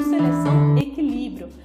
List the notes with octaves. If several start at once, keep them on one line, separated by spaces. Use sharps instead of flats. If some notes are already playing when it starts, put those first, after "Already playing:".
Already playing: D4
E3
D3